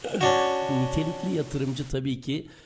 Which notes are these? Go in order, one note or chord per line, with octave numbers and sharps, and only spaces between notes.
C#4 D4 F#4